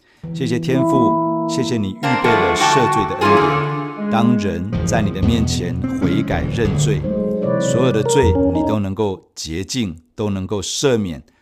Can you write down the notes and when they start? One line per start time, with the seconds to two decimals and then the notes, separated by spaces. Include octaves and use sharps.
0.24 E3
0.70 E4
0.94 A#3
2.03 A#3 C4 D4
2.24 F3 G#3 A3 B3 D4 F#4
2.58 G2 D3 F#4 G5 A5
3.21 E3 A#3 C#4 D#4 F4 G#4
3.37 D3
3.98 G#3
4.72 F#1 E2 G#2 F3
5.22 E2 B2 B3
5.84 C4
6.02 C#3 F3 G#3 C#4
6.30 D#1 D2 E3
6.64 D1 D2 G2 D3
7.04 F#3 G#3 A3 D#4 C5
7.42 C3 E3 E4 B4 C#5 D5
8.06 A#4
8.22 F2
8.35 C#4
8.55 D#4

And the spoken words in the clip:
谢谢天父，谢谢你预备了赦罪的恩典。当人在你的面前悔改认罪，所有的罪你都能够洁净，都能够赦免。